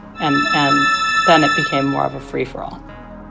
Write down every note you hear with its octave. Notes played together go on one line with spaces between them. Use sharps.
E6 A6